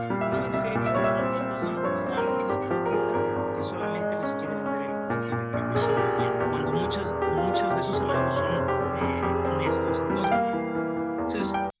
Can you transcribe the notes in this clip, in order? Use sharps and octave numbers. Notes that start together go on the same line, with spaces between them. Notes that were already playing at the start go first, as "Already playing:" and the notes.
Already playing: A#2 F5
G3
E5
C2
G3 E5
A#2
E5
G3 C#5
E5
C4
C4
F3
C5
G2 C#5
C4
C5
A#4
C4
G#1 G4
F3 G4
A#4
F3 G#4
G#1 A#4
G#1
G#1
G#3
G#3
C#4
G#3
C#4
G#3
A#2
A#2
A#1
A#1 G#4
A#4
G#4
A#2 G4
A#2 G4
E2 G4
E2
G#4
E1
E1
G4
E1
F4
E1 F4
C3 G4
F1 G#4
C#5
C3 C5
F1 C#5
C5
F1
G4
F1
G4
F2 G#4
F2 G4
G#4
C4
E3 A#4
E3
G3
G5
A#3 F5
E3
E3
E3
E2
G3
G5